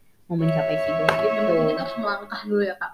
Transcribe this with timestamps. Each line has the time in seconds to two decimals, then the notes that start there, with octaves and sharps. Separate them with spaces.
0.41 C#5 E5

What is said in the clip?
mau mencapai si goal itu Yang penting kita harus melangkah dulu ya kak.